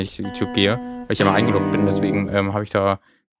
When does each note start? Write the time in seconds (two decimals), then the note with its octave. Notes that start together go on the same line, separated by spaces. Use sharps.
0.25 B3
1.20 G2 D#3 B3 E4 B4